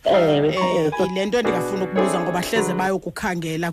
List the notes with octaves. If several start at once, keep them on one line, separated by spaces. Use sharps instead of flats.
G3 D#4 D5 E5 F5
A#5 C#6
G#5 B5
B2 B3 D4 F#4 G#4
C4 D4 E4 G#4 A4 C#5
D3 F#3 G#3 B4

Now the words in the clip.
Ewe eh ewe, so- yile nto ndingafuna ukubuza ngoba hleze bayokukhangela